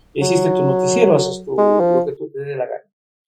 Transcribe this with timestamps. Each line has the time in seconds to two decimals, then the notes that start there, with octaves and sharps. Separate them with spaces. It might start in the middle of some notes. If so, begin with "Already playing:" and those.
0.21 F#3
1.58 G#3
1.80 F3